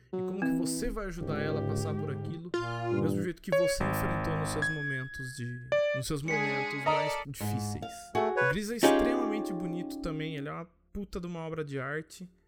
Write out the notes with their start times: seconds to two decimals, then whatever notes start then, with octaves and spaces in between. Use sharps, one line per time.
0.13 F#3
0.42 E3 C4
1.21 C#2 G#2 D3 G4
2.54 A#2 F4
2.91 G2
3.52 C#5
3.80 G#1
4.62 G#6
5.72 D5
6.28 G#3 D4 G#4 B6 C#7
6.86 A4 A#4 D5 D#5 A#5 D#6
7.40 G#2
7.82 F5
8.15 A3 F#4 G#4
8.36 B4 C#5
8.83 C#4 D#4 F4 G4 G#4 C#5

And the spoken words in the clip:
e como que você vai ajudar ela a passar por aquilo do mesmo jeito que você enfrentou nos seus momentos de nos seus momentos mais difíceis. Gris é extremamente bonito também, ele é uma puta de uma obra de arte.